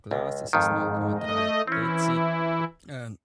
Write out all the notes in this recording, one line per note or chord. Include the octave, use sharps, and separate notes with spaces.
C#2
F2 G#2 D#3
A3 D#5
E3 C4 C#4 E4